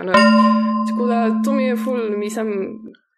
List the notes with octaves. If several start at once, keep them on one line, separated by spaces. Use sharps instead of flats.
A3 C6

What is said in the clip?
Ne? Tako da to mi je ful, mislim,